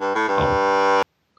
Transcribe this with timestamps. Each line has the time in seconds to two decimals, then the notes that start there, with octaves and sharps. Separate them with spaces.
0.01 G2
0.15 A2
0.28 G2